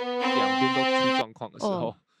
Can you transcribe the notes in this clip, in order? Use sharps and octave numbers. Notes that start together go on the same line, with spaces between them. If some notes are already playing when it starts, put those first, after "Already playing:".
Already playing: B3
C4